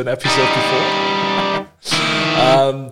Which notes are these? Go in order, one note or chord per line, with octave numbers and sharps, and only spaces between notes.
G3 D#4
D#3 E4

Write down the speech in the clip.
an episode before. um,